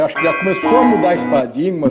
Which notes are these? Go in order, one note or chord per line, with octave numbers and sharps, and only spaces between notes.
C#6 G6 B6 C7 D7 D#7
D#4 A#4 F5 G#5 B5
B6
B2 B3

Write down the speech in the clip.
eu acho que já começou a mudar esse paradigma,